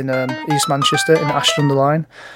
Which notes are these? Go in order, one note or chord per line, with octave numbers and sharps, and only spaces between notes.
F5
D#4
G#4
E6
D#6
G5
D4
B3
E5
A#5